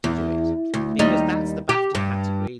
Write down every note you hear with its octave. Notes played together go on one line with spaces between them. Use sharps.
E2
D2
D#2 G3 D#4
G4
G2